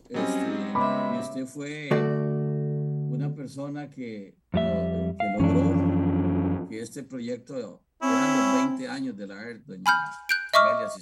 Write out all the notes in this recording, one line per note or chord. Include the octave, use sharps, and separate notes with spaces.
F#3 G3 C4 C#4 D#5
C#3 G#3 B3 E5 B5 D6
D3 A3 F#4 D5
F2 G3 E5
F5
F#2 E3 F3 C#4 D4
C4 C#4 E4
G#5 B5 F6 G6
F#6 G6 D7
D#5 E5 C#6 D6 F6